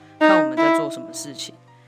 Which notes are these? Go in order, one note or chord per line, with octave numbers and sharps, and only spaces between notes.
D#4
E4